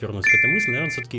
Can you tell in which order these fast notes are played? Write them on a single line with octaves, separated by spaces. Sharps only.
A6 D7 C7